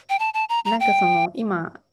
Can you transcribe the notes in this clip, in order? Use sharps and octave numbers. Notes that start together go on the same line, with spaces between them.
G5
A5
A5
A#5
A#5
G5